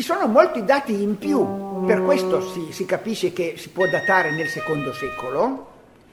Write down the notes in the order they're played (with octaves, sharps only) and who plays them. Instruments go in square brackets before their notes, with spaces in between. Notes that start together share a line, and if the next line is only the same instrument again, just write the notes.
[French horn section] G3
F#3
[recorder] A#6
D#5